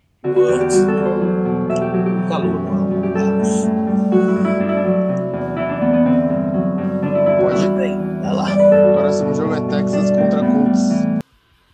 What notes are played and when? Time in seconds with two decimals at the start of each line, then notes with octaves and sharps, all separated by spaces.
0.24 D3 F#4
0.36 F#4
0.48 E2 G4
0.61 G4
0.72 G3 F#4
0.88 A4
0.97 E2
1.05 C5
1.21 F#3
1.45 B2
1.69 B2 E5
1.82 G4
1.94 F#3 G4
2.06 G4
2.17 E3
2.42 F#2
2.67 G3
2.91 F#2
3.03 G4
3.15 G3 A4
3.39 A2
3.63 A2
3.87 G3
4.11 F#3 F#4
4.28 E4
4.36 G2
4.45 E4
4.60 G2 D4
4.69 E4
4.77 D4
4.84 F#3
5.08 C3
5.33 E2
5.56 E3 E4
5.69 D4
5.81 E2 B3
5.93 B3
6.05 D3 C4
6.30 G2
6.54 F#3
6.78 G2
7.02 D3 D4
7.15 E4
7.26 E2 E4
7.38 F#4
7.51 G3 E4
7.75 E2
7.99 E3
8.23 G2
8.47 G3 D5
8.59 B4
8.72 G2 A4
8.84 F#4
8.96 G3 E4
9.21 B2
9.44 B2
9.69 G3
9.93 G3 D4
10.17 A2 C4
10.41 A2 B3
10.66 G3
10.90 E3